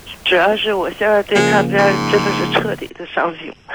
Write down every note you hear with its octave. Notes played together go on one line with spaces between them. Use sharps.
C#3 F3 G#3 A#3
G#2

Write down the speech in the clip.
主要是我现在对他们家真的是彻底的伤心，